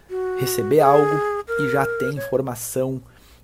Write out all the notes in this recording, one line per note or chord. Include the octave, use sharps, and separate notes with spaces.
F#4
G#4
A#4
C#5